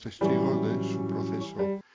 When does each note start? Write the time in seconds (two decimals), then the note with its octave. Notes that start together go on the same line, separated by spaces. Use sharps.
0.21 A2 E3 F#3 G3 C#4 F#4
1.59 G3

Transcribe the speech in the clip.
testigos de su proceso